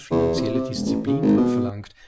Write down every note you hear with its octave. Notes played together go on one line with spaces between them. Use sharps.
E2
C3
C3
E1
A1
C#3
G#1
B2